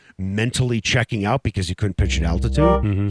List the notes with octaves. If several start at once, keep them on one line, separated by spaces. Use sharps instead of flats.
C2
G3 A#4 D5